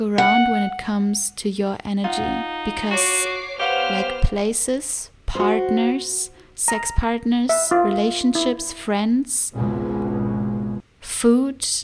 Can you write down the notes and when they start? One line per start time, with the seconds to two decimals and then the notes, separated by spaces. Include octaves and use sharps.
0.18 F#5
2.04 D#4 F4 F#5
2.91 F#4 C#5 D6 C7
3.59 B3 G4 C5 C#5 F5 F#5 F6
5.35 F#4 C5
6.68 A#5
7.49 E5
7.71 F4
8.35 E4
9.54 G#1 C#2 B2 G#3